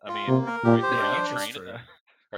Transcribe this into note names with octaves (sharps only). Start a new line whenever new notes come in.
F4
C3 A#3
A#4
A#2 G4
C5
D4